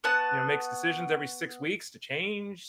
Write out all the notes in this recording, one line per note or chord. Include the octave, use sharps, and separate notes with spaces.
B3 F#4 F#5 A5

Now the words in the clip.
you know makes decisions every six weeks to change.